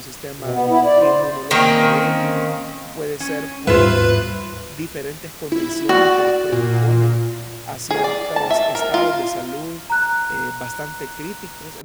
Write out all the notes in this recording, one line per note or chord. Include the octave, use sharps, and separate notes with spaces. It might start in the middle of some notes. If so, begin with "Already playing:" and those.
B2
B3
E4
D5
C5
D#3 A#3 C4 C#4
C#4
D#2 G#2 G3 F4 B4 C5 E5
E4
F#4 D5
A#2
G#4
D5
A5
E5
A#4
F4
A#5 F#6